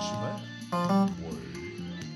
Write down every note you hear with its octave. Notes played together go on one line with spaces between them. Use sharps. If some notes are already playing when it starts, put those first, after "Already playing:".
Already playing: G#3
F3
G3